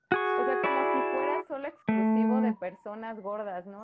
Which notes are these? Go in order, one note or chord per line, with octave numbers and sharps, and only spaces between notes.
F#4 G#4 C#6
E4 F#4 G#4 D5 B5
A3